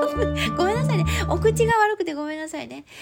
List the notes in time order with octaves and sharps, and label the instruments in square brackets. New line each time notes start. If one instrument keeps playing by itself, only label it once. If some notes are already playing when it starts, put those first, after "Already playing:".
Already playing: [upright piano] D4 D5
[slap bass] D#2
A3
D#3
D#2
D#2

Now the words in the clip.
ごめんなさいね。お口が悪くてごめんなさいね。